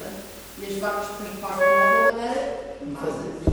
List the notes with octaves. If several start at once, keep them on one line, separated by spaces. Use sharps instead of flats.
C#5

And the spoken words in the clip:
e as vacas depois pastam de alguma maneira, mas,